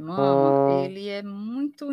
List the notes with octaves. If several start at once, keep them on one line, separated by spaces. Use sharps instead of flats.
C#3